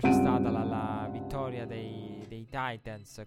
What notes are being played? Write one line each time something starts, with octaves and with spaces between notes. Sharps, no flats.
C#2 G2 C4 F#5 D7 D#7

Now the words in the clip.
c'è stata la, la vittoria dei, dei, Titans